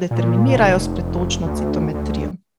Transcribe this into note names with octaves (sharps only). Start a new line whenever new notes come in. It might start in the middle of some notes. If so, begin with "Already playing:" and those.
A#2
F1
D2
D2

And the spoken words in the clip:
determinirajo s pretočno citometrijo.